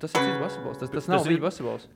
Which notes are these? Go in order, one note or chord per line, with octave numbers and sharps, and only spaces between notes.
G2 C#3 F#3 B4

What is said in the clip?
tas ir cits basketbols. Tas, tas, tas nav viņa basketbols.